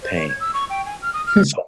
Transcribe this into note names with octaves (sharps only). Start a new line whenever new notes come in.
C5
C#5
G#6
E6
C#6
G5
G#5
F6
D#6
F6